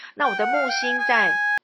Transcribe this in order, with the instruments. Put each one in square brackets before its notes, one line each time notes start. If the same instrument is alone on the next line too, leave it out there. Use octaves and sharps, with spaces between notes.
[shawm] G5
F#5
F5
G5
G#5
G#5